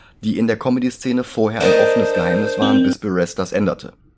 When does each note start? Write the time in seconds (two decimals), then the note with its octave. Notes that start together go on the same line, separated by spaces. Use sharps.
1.60 D4 A#4 C5 D#5
2.62 C4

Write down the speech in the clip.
die in der Comedy-Szene vorher ein offenes Geheimnis waren, bis Bill Rest das änderte.